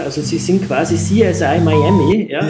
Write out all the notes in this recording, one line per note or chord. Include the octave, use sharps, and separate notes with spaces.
B2 G3
G2 E3 G#3
G#2 E3 G#3
B5
A#5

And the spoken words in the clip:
Also sie sind quasi CSI Miami, ja?